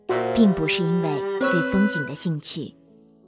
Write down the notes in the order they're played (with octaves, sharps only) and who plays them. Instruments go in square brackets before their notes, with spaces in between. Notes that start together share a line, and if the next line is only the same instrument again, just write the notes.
[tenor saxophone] A#2 [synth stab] F#4 C5 E5
[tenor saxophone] G3
[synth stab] C4 C#5 E6 [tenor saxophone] B4